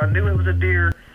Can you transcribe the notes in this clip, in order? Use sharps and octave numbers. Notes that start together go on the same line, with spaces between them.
G2
F2
E2
F2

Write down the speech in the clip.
I knew it was a deer.